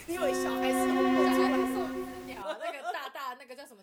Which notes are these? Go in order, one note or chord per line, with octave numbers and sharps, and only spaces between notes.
C4 F#4